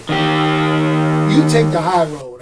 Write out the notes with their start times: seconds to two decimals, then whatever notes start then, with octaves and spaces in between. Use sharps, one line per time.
0.09 D#3 G4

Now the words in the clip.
it. You take the high road.